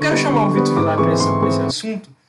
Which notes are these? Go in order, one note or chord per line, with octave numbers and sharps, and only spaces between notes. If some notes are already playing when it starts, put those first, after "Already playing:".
Already playing: D3 C#6
G3 B3
D3
G3 B3
G#2 D6
E3 G#3 C4 C#6
G#2 C6
E3 G#3 C4 C#6